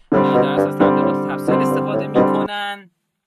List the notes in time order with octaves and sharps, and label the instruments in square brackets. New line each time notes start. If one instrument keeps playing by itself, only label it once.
[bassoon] A2 [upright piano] D3 G3 C4
[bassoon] B2
G2
[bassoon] G2 [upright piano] D3 G3 C4
[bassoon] A2
[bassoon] B2 [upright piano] D3 G3 C4
[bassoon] G2
A2
[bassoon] B2 [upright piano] D3 G3 C4